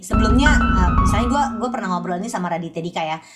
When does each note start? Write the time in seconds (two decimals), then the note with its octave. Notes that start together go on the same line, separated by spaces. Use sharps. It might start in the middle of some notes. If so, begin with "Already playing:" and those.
0.13 B3 E6
0.29 B3
0.46 A#3 F#6
0.61 E6
0.69 A#3
0.77 G#3
0.87 A#3 D#6
0.98 B3 C#6
1.09 A#3 D#6